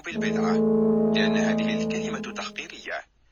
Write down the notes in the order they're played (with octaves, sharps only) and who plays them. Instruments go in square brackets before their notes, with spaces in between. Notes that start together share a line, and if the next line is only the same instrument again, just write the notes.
[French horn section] E2 G#3 A3